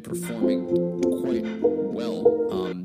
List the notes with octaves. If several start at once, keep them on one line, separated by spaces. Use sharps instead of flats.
F3
C4 F4 A4 C5
F3
C4 F4 A4 C5
A3
D#4 A#4
A3
D#4 A#4
F#3